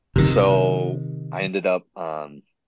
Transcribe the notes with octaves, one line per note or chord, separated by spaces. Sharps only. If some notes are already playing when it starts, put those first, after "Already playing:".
C3 D#3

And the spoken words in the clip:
so I ended up um